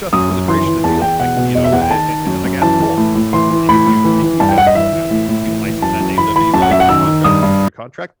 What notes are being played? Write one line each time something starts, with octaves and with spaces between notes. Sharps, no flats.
F#2 D#6
F#2
E3 C6
E3
E2 A5
E2 G5
B2 F#5
B2
E2 D#5
E5
E2 F#5
G5
D#3 A5
D#3
F#2
F#2
E3 A5
E3
A2
A2
E3 C6
E3
A2 B5
A2
E3
E3
G2 A5
G5
G2 F#5
D#5
E3 E5
E3
A2
A2
E3
E3
F#2 A5
F#2
E3 B5
E3 B5
F#2 A5
F#5
F#2 E5
F#5
D#3 E6
D#3
G2 D#6
G2